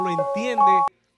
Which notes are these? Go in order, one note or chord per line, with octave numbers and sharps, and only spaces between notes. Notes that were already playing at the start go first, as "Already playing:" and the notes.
Already playing: G#5 C#6
C#5
G#5 C#6